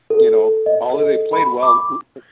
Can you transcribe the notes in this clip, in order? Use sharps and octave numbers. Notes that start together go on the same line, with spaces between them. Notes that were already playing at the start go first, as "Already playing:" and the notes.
A4
D#5
A4
B5
D6